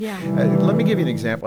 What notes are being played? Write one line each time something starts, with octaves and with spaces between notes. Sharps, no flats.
C3 D#3 E3 G3 A3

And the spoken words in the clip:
Yeah. Uh, let me give you an example.